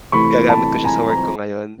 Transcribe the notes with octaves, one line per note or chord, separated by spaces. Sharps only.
C3 E3 A3 B5 C#6
A5 B5
G#5 A#5
A#5